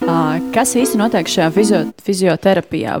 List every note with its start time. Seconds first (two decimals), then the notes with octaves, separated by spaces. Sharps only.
0.01 C4 E4 B4
0.80 B3 F#4 A4
1.56 A3 C4 E4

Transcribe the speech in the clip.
Kas īsti notiek šajā fizio, fizioterapijā?